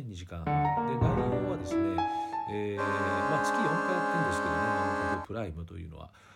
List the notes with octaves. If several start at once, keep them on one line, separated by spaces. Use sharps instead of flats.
D3
A#5
A#3
E1
B2
D4
E4
G#5
A5
G#3 C#4 D4 C5 C#5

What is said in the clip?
2時間半。で内容はですね、えーまあ、月4回やってるんですけどね。ママカフェプライムというのは。